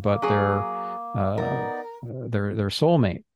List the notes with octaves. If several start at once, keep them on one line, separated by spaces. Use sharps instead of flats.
A#3
F#3 G#4
B3 D#4 A#4 D5